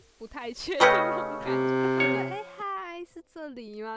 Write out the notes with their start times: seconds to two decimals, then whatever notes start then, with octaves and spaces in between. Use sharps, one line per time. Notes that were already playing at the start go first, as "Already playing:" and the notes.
0.80 C#3 A3 C#4 G4 B4 D#5
1.46 C3
1.98 F3 C#5